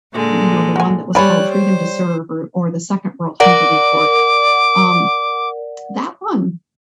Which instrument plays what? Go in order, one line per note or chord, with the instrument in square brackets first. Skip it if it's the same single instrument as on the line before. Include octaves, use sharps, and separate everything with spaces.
[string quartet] A#2 D3 G#3
[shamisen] F#4 G#5
[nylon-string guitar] G3 C#5 D5 [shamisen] G#5 B5 [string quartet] F#6
[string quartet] C5
[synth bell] A#4 D5 F#5 [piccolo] D6